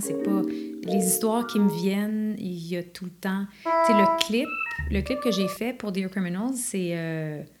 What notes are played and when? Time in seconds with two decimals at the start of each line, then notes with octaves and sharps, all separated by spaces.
0.03 C#4 G#4 A#4 C#5
0.20 A#3 D#4 G4 A#6
0.84 F#4 A4 A#4 D#5 F5
1.40 D6 F6 F#6
1.55 G#4 D#5 A#5
3.65 E4
4.44 E6
4.66 A#5
4.79 D2
5.06 D5
5.40 D5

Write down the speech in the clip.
C'est pas les histoires qui me viennent. Il y a tout le temps. Tu sais, le clip, le clip que j'ai fait pour Dear Criminals, c'est euh,